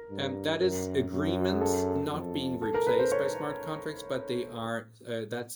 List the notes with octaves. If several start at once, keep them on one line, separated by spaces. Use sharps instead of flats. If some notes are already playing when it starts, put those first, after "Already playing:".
Already playing: A#4
G2
F#2 A#4
F#2
G#4
A4
F2
A4
A#4
B4
C5
C#5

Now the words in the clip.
um, that is agreements not being replaced by smart contracts, but they are, uh, that's